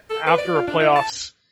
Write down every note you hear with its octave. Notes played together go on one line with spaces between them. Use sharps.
A4
B4
D5
F4
D4
E4
A5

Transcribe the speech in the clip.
after a playoffs